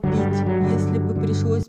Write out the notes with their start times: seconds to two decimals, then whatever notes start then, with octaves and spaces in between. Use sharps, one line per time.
0.04 G2 D3 F#3
0.18 G3
0.31 G3
0.46 F#3
0.60 G2 D3
1.16 G2 D3